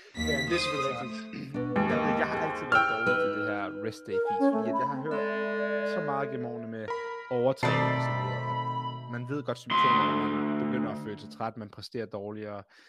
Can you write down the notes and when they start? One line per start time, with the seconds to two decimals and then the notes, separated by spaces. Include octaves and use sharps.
0.17 D#2 B6
0.50 C5 D#6
0.91 A3
1.54 B2 D4
1.76 D#2 G#3
1.89 A#3 D#5
2.33 G#4 C5
2.72 G5 E6 F6
3.06 D#4 B4
4.10 A#4
4.26 G#5
4.39 C#4
4.52 A3
4.73 B5
4.93 C4
5.11 G#3 A4 D5 E5
6.88 A#4 B5
7.63 B2 D#3 A3 C4 D5 A5 B5 C7
9.71 D2 C6